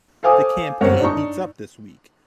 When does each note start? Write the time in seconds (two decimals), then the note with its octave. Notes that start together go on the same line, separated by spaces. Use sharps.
0.23 A4 C5 F5 G#5 D6 D#6
0.81 G1 F#2 C4 A#4 C#5 F#5
1.01 D4 D#4 C#6